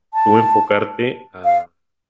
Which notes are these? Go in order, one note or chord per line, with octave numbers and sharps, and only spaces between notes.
A5
F5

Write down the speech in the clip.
tú enfocarte a